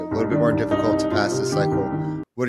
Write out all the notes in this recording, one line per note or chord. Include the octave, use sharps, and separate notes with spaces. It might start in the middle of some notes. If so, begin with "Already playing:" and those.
Already playing: D#4
C2
D#3 D4
C2
C2 D#4
C2
C2 F4
C3
D#3 G4
C2
D#3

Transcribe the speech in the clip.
a little bit more difficult to pass this cycle? What